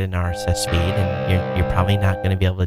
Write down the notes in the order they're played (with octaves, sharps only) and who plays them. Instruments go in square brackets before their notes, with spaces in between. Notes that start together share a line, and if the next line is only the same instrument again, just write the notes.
[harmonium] G#2 G5
[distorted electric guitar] C2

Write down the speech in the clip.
an RSS feed, and you're you're probably not going to be able